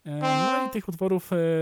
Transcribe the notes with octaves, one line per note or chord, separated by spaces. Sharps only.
C4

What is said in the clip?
No i tych utworów,